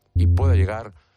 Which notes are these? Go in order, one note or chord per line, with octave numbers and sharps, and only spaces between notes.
F2
F2